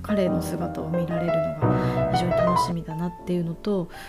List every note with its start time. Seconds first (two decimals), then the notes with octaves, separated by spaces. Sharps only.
0.09 D#5
0.25 E2 D#3 G3 D#4
0.94 C5
1.11 D#5
1.28 E5
1.62 C2 B2 F#3 B3 D#4
1.97 E5
2.14 F#5
2.31 E5
2.39 D#5
2.47 C6
2.56 B5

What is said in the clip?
彼の姿を見られるのが非常に楽しみだなっていうのと